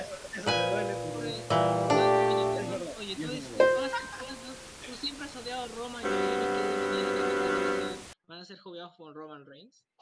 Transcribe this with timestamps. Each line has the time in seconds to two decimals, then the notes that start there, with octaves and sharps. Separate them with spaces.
0.46 A#2 B4 G#5
1.50 A#2 E3 G3
1.90 A3 D4 G4
3.60 C5
6.03 G2 F#3 B3 C4 F#4